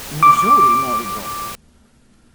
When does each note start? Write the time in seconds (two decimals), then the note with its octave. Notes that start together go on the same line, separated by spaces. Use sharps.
0.23 D6